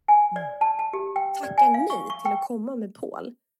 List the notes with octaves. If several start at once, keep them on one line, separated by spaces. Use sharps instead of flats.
G#5
D5
A5
A5
G4
G5
D5
G#5
F5
C#6
C#6
G5